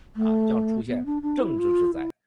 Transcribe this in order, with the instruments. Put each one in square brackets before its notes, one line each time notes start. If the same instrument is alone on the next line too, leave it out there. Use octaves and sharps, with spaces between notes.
[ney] A3
B3
D4
D4
E4
F4
E4